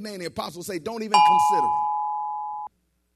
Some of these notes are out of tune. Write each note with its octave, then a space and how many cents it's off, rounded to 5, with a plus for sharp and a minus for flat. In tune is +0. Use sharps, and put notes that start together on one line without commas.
G#5 +25 B5 +15